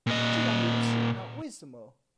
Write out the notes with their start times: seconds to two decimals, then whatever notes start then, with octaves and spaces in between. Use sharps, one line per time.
0.07 A#2 D#5